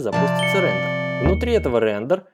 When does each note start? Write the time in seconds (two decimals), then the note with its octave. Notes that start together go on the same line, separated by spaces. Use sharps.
0.12 C3 F3 D5 A5
0.39 C#7 G7
1.25 D#2